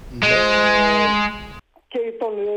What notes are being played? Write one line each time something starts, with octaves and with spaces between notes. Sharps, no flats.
G#3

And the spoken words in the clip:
ε, και των